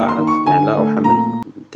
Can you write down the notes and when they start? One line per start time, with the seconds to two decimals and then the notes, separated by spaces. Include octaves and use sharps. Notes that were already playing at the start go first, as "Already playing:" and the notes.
Already playing: A#3
0.09 C6
0.18 D#3
0.27 C#6
0.46 D3 G#5
0.76 A3
1.04 A#2 A#5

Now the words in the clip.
أعرف يعني لا أحمل